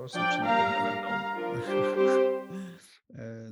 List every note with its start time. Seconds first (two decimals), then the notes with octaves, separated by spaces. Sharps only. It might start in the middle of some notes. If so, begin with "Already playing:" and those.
0.14 F3 D4 D5 G5
0.44 G3 A#3 D4 F5 A#5
0.75 G3 A#3 D4
1.05 G3 A#3 D4 F5 A#5
1.36 F3 D4 F4 A#4
1.66 G3 D4 G4 C5
1.96 G3 C4 G4 C5